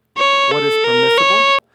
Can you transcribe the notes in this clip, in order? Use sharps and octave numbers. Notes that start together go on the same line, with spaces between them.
C#5
A4
A#4
C#5